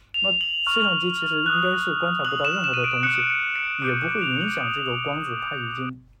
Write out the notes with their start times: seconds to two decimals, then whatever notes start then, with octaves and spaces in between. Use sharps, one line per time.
0.14 F7
0.41 F#7
0.67 C#6 F6
1.46 D#6 F#6
2.25 D#6 F#6 F#7
2.45 E7
2.64 E7
2.74 D#7
2.84 D7
3.03 D#6 F#6 C#7
3.30 C#7
3.56 C#7
3.82 D6 G6 D7
4.22 F7
4.41 F#7
4.60 D#6 G6
5.39 D6 G6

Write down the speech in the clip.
那摄像机其实应该是观察不到任何的东西，也不会影响这个光子它已经